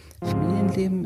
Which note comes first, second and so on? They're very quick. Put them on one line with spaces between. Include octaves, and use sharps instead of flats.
F3 G#2 C3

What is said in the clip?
Familienleben.